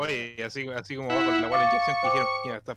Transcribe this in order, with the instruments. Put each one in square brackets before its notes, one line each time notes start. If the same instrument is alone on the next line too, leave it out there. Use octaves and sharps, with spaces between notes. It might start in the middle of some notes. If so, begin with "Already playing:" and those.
[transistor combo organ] E4 F#5
[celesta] F5 D6 A6 [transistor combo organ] C#6
[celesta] C5 G5 D6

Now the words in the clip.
Oye, así, así como va con la wall inyección que dijeron que iba a estar